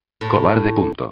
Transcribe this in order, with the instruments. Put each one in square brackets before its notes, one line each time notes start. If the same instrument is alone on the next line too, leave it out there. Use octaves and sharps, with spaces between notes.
[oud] A2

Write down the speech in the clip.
Cobarde. Punto.